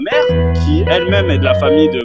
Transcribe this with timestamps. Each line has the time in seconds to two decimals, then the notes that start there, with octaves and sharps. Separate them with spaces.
0.12 B4
0.29 E2
0.87 B4
1.09 F#2
1.45 D#5
1.65 A#4